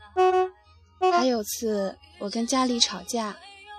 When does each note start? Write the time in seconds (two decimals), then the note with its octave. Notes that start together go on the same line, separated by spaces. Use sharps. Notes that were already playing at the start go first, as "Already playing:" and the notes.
0.17 F#4
0.32 F#4
1.02 F#4
1.11 F4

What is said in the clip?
还有次，我跟家里吵架，